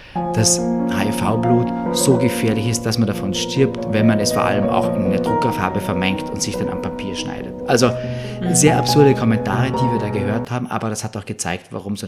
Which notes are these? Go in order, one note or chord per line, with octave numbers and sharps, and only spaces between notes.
F3 G#5
F3
A#3
C#4
F3
F3
A#3 F5
C#4
F3 B4
C#5
F3 B4
A#3
C#4
A#2
A#2
F3
B3 A#4
A#2 B4
A#2 C#5
F3 D#5
B3
D#5
A#2
A#2 C#5
F3
B3
D#3 A#4
D#3
F#3
B3
D#3
D#3
F#3 B4
B3
D#3
D#3
F#3
B3
B2 D#5
B2
G#3
B3 F#5
B2 G#5
B2 G#5
G#3
B3
B2
B2 A#5
G#3
B3